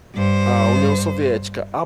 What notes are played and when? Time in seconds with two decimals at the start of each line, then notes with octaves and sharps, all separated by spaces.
0.14 G2 C5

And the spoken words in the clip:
a União Soviética à